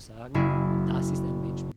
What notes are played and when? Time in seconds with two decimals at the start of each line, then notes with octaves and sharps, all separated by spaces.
0.34 F#1 E4 G#4